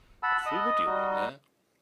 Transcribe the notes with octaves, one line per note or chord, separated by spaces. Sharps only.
F#5 A5 B5 E6
D#5 D#6
G3 D#4 F#4